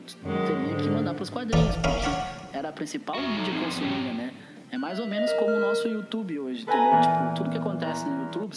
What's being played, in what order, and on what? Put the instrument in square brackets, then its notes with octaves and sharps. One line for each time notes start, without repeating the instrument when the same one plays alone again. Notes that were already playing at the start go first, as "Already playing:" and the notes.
[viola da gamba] F#2 D#3 G#3
G#2 D3
[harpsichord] E3 D#4 F4 A4 D5
A#3 C#4 D#4 E4 E5 F5
C#5 F5 F#5 A5 B5 D6
[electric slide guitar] F#4 E5
D#4 A4
F3 B3 C4
G#2 F#3 C#4 G4
[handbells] F#6
E5
D#5
A#4
F6
A#4
[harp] A4 B4 E5 G5 G#5 A#5
A#2 E3 B3
E2 A#5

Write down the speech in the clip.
tu teria que mandar para os quadrinhos, porque era a principal mídia consumida, né? É mais ou menos como o nosso YouTube hoje, entendeu? Tipo, tudo que acontece no YouTube,